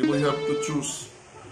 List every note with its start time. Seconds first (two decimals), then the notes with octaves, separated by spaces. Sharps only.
0.03 D#4
0.13 C5
0.22 A4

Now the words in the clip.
mo. You have to choose.